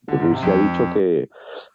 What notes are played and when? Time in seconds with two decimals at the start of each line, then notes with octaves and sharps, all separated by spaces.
0.08 D3
0.20 G#2
0.31 C3
0.43 F2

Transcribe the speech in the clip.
Rusia ha dicho que